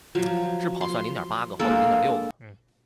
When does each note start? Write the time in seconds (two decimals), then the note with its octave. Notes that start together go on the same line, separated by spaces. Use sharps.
0.15 F3 F#3
0.81 C6
1.59 G#3 A#3 D4 A4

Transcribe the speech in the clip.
嗯，智跑算零点八个或者零点六个，嗯。